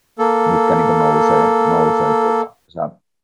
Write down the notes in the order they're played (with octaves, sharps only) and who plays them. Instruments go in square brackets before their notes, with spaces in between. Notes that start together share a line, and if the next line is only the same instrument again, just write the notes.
[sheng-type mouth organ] A#3 A4